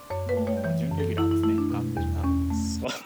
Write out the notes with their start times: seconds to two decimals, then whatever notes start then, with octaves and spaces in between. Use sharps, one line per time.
0.10 F#2 C#5
0.29 B4
0.37 A3
0.47 C#5
0.64 E3 C#5
0.91 F#2
1.00 A4
1.18 F#2 E4
1.31 E4
1.43 A3 E4
1.58 D4
1.70 B2
1.97 E2
2.24 E2 C#4
2.50 A3